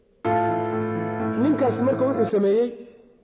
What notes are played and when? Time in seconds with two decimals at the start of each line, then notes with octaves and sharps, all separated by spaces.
0.25 A2 F4 A4
0.48 E3
0.72 A2
0.95 E3
1.20 A2
1.43 E3
1.67 A2
1.90 E3
2.14 A2 F4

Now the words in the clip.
Ninkaasi marka wuxuu sameeyey